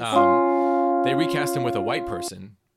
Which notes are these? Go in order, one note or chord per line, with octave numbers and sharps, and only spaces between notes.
C#4 F4